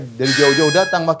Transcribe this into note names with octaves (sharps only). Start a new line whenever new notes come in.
G3 B3 D#4 F#4 G#5